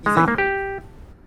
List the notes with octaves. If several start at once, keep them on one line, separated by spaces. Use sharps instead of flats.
G#3
E3
A#3
G4